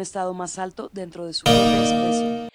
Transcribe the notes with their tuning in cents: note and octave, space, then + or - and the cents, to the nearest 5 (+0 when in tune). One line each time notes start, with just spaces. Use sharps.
A#3 +0 D#4 +0 D5 +0